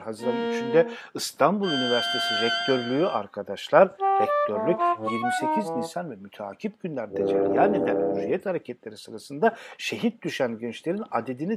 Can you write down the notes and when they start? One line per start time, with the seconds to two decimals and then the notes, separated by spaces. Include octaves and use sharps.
0.21 A#3 A#4
1.65 F5 G6
4.01 G4
4.28 D5
4.52 A3
4.79 F4
4.96 A2
5.08 C#6
5.24 F#5
5.41 D#4
5.63 E3
7.12 E2 G2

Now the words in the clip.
Haziran 3'ünde İstanbul Üniversitesi Rektörlüğü arkadaşlar rektörlük 28 Nisan ve müteakip günlerde cereyan eden hürriyet hareketleri sırasında şehit düşen gençlerin adedini